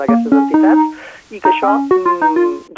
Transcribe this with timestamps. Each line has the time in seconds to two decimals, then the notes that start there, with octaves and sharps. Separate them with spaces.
0.08 A#3
0.32 C#4
0.54 D#4
1.45 D#4
1.63 C4
1.68 C#4
1.91 F#4
2.06 F4
2.22 D#4
2.36 F4